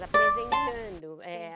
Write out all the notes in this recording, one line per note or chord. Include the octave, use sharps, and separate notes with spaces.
D5
A5 C6